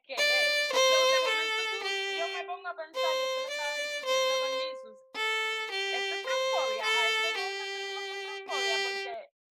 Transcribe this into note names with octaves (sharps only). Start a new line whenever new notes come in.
D5
C5
A4
G4
C5
D5
C5
A4
G4
C5
A4
G4
G4